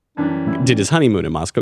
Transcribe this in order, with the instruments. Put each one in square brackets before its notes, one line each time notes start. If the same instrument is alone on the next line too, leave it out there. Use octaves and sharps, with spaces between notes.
[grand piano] F#2 E3 G3 [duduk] D4
[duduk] E4